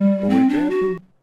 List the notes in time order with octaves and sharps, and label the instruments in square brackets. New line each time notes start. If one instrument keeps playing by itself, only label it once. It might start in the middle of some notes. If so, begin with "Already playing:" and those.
Already playing: [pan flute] G3
C4
D4
F#4